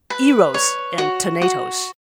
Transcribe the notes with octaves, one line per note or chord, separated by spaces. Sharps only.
B4
C#5
F#4
F#4